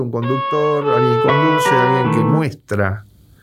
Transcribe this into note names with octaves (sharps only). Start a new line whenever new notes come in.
C#5
A4
D3 B4 E5 C#6
F#3 G4 A#5
D#3 E3 A3